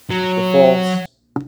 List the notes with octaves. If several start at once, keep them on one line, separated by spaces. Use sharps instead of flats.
F#3